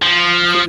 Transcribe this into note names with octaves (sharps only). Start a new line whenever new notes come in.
F3